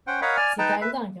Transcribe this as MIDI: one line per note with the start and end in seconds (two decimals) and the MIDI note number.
0.07 0.21 61
0.07 0.21 72
0.07 0.21 78
0.07 0.21 79
0.22 0.37 70
0.22 0.37 73
0.22 0.37 75
0.22 0.37 77
0.22 0.37 78
0.22 0.37 83
0.37 0.53 74
0.37 0.53 80
0.37 0.53 89
0.59 0.75 63
0.59 0.75 71
0.59 0.75 75
0.59 0.75 79
0.59 0.75 81
0.59 0.75 82
0.81 0.91 71
0.81 0.91 76